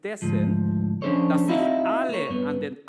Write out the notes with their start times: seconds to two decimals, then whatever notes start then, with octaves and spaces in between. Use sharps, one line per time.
0.22 D2 G#2 F3
1.02 F3 C#4 D4 A4 C5 C#5
1.48 C4 D#4 E4 F#4 D#5 F5
2.09 A#3 C#5
2.30 G2 B3